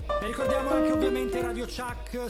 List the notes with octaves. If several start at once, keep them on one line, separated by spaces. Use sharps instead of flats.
D5
C5
D5
C5
D#4
G4
F4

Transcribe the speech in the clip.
E ricordiamo anche ovviamente Radio Chuck